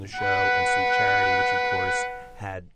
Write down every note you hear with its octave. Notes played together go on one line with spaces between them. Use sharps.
B4 F#5